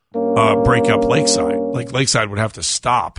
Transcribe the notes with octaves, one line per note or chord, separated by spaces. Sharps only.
G2 A#3 C#4